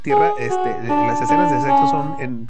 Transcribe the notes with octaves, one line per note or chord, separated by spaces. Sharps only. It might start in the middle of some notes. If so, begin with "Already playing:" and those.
G#4
F#4
D4
D4
C#4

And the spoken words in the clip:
tierra, este, eh, las escenas de sexo son en,